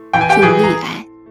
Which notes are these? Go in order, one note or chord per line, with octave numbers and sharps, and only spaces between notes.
E3 G5
G#5
G4 G5
E3 G#4 G#5
A#5